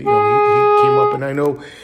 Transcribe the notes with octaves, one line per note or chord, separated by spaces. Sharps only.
G#4